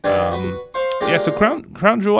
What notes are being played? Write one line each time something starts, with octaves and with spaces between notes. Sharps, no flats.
D#3 G3 D4 B4 D5 G#5
F#4 B4
C5 F5 C6 C#6
G#3 A#3 D4 F4 G4